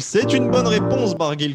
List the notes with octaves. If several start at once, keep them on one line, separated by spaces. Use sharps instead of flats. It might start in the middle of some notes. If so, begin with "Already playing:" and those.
A#2 G3 D4
A#1
A#2 G3 D4